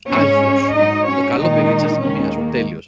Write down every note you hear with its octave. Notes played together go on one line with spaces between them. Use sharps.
G#2 G#3 C#4 C#5
G#2 F#3 D#4 D#5
C#4 C#5
A#2 D#3 G#3 D#4
D#2 D#3 G#3 C#4
A#3